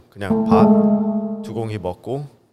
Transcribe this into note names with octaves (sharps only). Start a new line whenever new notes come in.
A3
A3
G#3